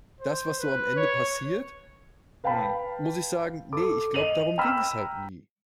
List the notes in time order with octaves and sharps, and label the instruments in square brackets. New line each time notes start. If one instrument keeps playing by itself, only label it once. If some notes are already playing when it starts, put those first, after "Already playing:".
[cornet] C5
B4
C#5
[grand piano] B4 F5 G5 A5 B5
A4 D6
D#5 D#7 F7 F#7
G5 A#5 B5 E6 F6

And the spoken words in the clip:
das, was so am Ende passiert, hm. muss ich sagen, nee, ich glaube, darum ging es halt nie.